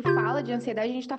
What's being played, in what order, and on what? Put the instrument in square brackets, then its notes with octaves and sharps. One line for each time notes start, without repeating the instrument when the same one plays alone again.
[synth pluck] C#3 F4 G4 G6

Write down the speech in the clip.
fala de ansiedade, a gente está